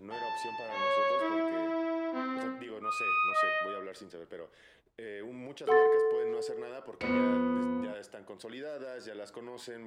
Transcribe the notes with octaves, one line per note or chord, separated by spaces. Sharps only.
A5
C#5
E4
C4
D#6
D#5
A4 F#5 C6 A6
F2 B3 C#7